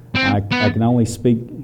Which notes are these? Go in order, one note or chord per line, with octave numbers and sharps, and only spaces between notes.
C4
B3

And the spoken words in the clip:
I, I can only speak,